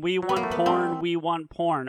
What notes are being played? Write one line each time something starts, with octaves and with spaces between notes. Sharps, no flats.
F#3
B3
A#3
A3
B3
G3 C4